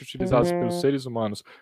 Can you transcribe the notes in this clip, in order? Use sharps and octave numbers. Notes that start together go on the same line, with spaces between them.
F#3
C#3
F3